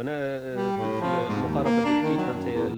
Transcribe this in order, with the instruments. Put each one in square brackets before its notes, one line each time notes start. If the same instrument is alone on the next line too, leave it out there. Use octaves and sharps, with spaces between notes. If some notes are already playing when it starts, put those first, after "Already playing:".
[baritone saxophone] G3
A2
F3
G#2
D#2
A#3
D4
D#3
F#3
F#2
E2